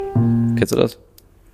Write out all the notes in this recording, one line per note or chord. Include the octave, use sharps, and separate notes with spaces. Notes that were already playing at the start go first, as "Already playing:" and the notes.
Already playing: G4
A#2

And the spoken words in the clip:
Kennst du das?